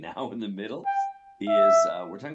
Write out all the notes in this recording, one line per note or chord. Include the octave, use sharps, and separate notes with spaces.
G5
E5